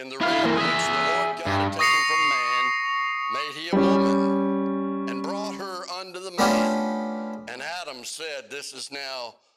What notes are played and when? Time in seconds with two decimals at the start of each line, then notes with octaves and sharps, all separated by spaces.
0.21 E4 F5
0.43 E3 A#3
0.57 G#4 E5
1.47 G2
1.79 C#6 D#6 A#6 C7 C#7 F7
3.73 G3 C#4
6.39 A3 B3 C#4 D4 F4 G4